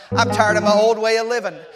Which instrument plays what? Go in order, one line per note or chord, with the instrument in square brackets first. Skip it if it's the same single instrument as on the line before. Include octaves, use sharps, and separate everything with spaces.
[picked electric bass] G#2 G3 C4 [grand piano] B3
[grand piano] B3
G#3
F3
G#3
G3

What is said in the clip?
I'm tired of my old way of living.